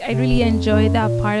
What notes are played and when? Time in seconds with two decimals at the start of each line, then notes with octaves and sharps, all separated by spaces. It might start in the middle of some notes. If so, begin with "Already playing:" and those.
0.09 C3
0.40 F2
0.71 F#2
1.01 A#2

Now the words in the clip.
I really enjoyed that part